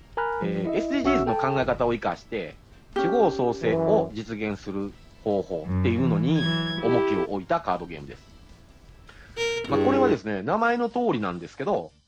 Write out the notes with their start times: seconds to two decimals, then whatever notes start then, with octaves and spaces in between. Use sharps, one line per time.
0.17 A#4 G#5 A#5 B5 F6 F#6
0.42 F3
0.65 E4 D#5 E5
1.04 B1 C#4 F#4 E5 E6
1.26 A4 G5 A5
1.62 G1
2.96 C#4 G4
3.63 F#2 E3
5.65 F#2
5.99 E3
6.37 E3 F#3 G#6
6.78 E4 G4
9.37 A#4
9.69 G2 E4 G#4